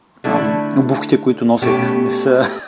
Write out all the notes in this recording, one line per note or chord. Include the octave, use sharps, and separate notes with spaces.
D3 A3 E4 A4
B2 A3 C#4 G4